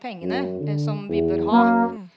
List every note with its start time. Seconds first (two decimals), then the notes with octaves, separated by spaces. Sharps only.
0.22 F#2
0.60 D3
1.08 E2
1.51 F#2 A#3